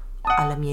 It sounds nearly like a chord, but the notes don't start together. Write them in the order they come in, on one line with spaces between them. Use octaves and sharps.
A5 D#6 F#5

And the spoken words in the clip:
alla mia